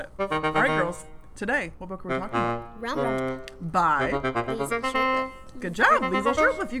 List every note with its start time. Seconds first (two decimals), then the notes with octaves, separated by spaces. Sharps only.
0.19 G3
0.31 D#3
0.43 D#3
0.55 D#3
0.67 D#3
2.09 C3
2.33 A#2
2.96 C#3
3.04 C3
4.00 C3
4.12 C#3
4.23 C3
4.35 A#2
4.47 C3
4.59 C#3
4.71 A#3
4.83 C4
4.94 C4
5.90 A#3
6.02 C4
6.14 C4
6.26 C#4
6.37 D#4